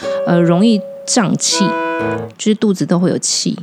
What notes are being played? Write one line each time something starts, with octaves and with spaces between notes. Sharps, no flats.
G3 G4 C#5
E4 B4
E2 A2 D#3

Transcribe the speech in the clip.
呃容易胀气。就是肚子都会有气，